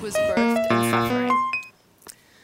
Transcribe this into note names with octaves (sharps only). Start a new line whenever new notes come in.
D#5
A#3
E5
A#2
A#2
B3
C6
D#7